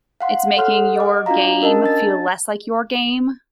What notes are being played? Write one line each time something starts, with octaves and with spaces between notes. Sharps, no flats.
F5 F#5 C6
A4 C#5 F#5 C6 F6 F#6
D#5 D6
D4 F4 F#4 F5 A#5
C#4 A#4 D#5 A5
D4 A6